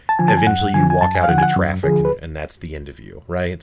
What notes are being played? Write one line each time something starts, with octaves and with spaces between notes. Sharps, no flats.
A5
D3 F3 G#5
A5
G#5
F#2 F#5
D3 F3 G#5
G#5
F#2 A5
G#5
F5
D3 F3 F#5
G#5
F#5
F#2
D3 F3 G#4
B4